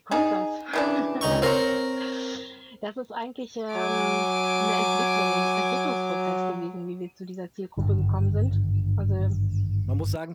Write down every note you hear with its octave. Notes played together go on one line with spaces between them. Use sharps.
D#4 G#4
C#3 E3 D4
C#2 D#4 C#6
C4 F4 A#4 C#5
F#3 G#5 D6
G#1 G2 D3